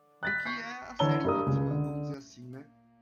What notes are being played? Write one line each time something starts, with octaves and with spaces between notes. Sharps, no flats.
F#6 A6 B6
C#6 G6 C7
D3 E3 C#5 A5 E6 G7
G2 A#4 D#6
C#2
D3